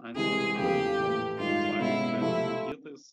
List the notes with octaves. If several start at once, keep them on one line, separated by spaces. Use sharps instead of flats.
C2 C3 E3 G#3 C4 G#4
E2 C#3 F3 A3 G4
A2 E3 A3
G2 D#3 G#3 F4
B2 G#3 C#4 E4 F#4
C3 F3 A3 C4 E4